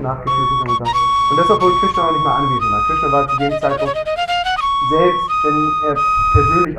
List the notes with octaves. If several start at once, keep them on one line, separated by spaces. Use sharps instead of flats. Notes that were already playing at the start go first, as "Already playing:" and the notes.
C#6
C#6
A#5
C#6
C#6
C#6
D#6
D#6
F5
D#5
D#5
C#5
D#5
C#5
D#5
D#5
F5
F5
F#5
D#6
C#6
D#6
D#6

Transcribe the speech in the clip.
nachgeschmissen, kann man sagen. Und das, obwohl Krishna noch nicht mal anwesend war. Krishna war zu dem Zeitpunkt, selbst wenn er persönlich